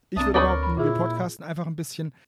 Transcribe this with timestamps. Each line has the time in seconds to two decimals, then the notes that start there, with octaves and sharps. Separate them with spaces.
0.16 C2 G3 C4 D4 A5 D#6
0.34 D2 D4 D#4 G#4 B4 C#5 D5
0.46 A#4
0.63 B5
0.77 A#2 E4 F4 G#4